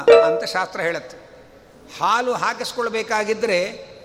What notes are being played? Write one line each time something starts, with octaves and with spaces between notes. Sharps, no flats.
A#4 D5 E5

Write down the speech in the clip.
ಅಂತ ಶಾಸ್ತ್ರ ಹೇಳುತ್ತೆ. ಹಾಲು ಹಾಕಿಸ್ಕೊಳ್ಬೇಕಾಗಿದ್ದರೆ